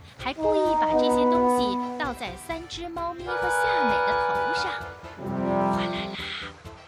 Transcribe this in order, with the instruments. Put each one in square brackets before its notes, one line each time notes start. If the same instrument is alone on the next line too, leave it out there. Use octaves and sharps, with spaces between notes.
[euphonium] D#4
B3
[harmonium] A#4 B4 D5 F#5 G#5
[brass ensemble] F2 C3 G3